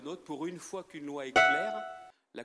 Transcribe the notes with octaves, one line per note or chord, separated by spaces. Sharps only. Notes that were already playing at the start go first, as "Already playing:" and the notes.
E5 F#5